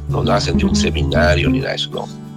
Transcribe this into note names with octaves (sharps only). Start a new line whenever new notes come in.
C#3
C#3 A#3
D#2
D#2 G#3
G3
D#2 G#3
D#2
C#3
D#2 A#3
C#3
D#2 C4